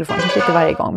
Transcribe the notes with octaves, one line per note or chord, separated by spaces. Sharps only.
G4
B4
C#5
A#3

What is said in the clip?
och från, kanske inte varje gång,